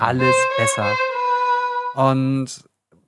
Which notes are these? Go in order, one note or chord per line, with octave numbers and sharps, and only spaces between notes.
C5
C#5
C5
B4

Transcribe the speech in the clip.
alles besser. Und